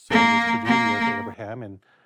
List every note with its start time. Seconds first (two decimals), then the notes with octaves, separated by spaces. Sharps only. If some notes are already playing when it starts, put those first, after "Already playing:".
0.10 A#3
0.65 A#3